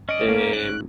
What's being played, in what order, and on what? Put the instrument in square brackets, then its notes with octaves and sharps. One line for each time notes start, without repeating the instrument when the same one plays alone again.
[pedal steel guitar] C#4 D5 [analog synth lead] D#5
[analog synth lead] A#3
F#6